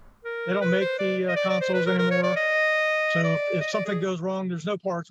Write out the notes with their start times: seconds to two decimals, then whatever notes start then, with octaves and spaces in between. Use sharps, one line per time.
0.24 A#4
0.61 B4
0.81 C5
0.99 D5
1.28 D#5
1.36 D5
1.49 D5
1.61 C5
1.74 B4
1.86 A#4
1.99 A#4
2.11 C#5
2.23 D5
2.36 D#5
3.23 D5
3.61 D#5
3.72 D5
3.86 G#4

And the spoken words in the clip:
They don't make the uh, consoles anymore. So if, if something goes wrong, there's no parts.